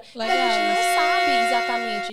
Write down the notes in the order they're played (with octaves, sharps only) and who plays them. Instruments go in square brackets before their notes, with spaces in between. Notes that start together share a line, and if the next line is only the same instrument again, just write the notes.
[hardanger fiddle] F#4 F5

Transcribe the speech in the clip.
Porque a legal gente não isso. sabe exatamente.